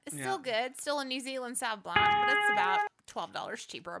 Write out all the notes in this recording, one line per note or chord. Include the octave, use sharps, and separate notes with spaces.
G#4